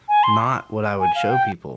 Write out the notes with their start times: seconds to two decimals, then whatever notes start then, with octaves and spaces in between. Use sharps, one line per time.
0.09 G#5
0.23 C6
1.00 G#5
1.15 F5
1.30 G5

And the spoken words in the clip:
not what I would show people.